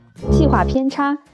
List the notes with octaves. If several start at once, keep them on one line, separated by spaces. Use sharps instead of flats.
C#2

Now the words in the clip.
计划偏差，